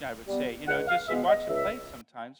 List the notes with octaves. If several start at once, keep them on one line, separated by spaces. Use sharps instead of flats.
G3 B3
C#2 F#5
F5
B2 G#3 B3 E5
D#5
C#2 E5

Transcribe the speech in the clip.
I would say. You know, just you watch them play sometimes.